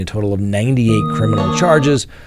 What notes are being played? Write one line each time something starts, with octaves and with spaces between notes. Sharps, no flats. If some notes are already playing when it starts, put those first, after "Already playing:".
D#3 A#3 D#6
D4 C#5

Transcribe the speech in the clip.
a total of 98 criminal charges.